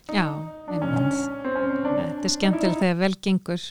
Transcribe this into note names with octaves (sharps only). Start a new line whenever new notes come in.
D#4
D4
C#4
C#4
C4
C#4
D4
D#4
E4
D#4